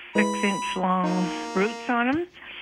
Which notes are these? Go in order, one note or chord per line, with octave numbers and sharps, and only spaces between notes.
G#3 E4 B4 B5
A#3 D#4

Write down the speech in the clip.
six inch long roots on them.